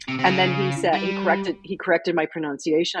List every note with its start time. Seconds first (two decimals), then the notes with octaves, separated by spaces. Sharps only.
0.08 C3
0.19 C3
0.26 C#3
0.93 G3